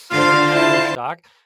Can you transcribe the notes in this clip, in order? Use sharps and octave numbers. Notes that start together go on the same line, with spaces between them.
D3 F4 C5 F5
E4 A5